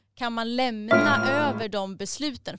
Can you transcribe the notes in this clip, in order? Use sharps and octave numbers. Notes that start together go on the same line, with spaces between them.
A1 A2 G#3 F4 C#5 E5 F6 D7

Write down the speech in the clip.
kan man lämna mm. över de besluten?